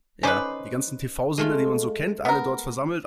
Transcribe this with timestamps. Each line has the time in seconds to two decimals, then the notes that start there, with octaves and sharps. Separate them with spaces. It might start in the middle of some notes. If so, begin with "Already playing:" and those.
0.23 C#4 D#4 B4 C5 D5
1.38 G#3 A3 F4
2.25 B3 A#4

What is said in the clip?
ja, die ganzen TV-Sender, die man so kennt, alle dort versammelt.